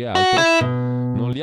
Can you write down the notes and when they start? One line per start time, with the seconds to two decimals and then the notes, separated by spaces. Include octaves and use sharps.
0.15 F#4
0.38 E4
0.60 B2